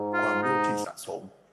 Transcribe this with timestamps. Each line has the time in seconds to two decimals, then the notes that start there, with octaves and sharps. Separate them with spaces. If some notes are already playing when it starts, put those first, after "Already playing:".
Already playing: G#2
0.14 F4
0.43 D#4